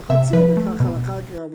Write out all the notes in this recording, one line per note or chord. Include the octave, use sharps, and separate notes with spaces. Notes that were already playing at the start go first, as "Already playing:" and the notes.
C3 E5
F3 B4
A3
B2